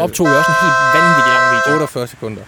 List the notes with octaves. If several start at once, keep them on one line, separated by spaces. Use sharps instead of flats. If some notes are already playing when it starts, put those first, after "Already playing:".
C5 E5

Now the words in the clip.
optog jo også en helt vanvittig lang video. 48 sekunder.